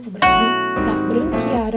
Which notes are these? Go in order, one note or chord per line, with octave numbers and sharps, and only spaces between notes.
B2 F#3 A3 C#4 E4 F#4
G#2 D#3 G3 C4 D#4
A#2 F3 A3 C4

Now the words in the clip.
para o Brasil para branquear